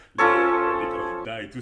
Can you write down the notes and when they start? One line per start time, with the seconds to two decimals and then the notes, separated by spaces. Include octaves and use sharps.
0.18 F3 C#4 A4 C#5